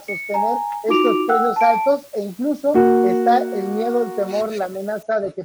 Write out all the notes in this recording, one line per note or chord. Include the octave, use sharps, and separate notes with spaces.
C#7
G#5 A#5
D#4 F4 F#4 D6 D7 F7
F#5 G5 E6 F#6
A5 D7
A#3 F#4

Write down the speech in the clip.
sostener estos precios altos e incluso está el miedo, el temor, la amenaza de que